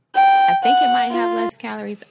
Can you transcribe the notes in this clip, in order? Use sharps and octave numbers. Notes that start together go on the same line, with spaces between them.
G5
F#5
F4